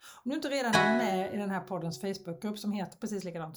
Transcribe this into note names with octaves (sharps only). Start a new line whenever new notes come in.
F#4 E5 G#5 B5